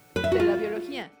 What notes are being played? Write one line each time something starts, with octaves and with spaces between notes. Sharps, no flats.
B4
E5
F#4
F4